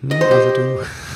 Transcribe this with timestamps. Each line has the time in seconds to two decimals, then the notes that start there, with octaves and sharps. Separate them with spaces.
0.11 D#5
0.21 C5
0.31 G4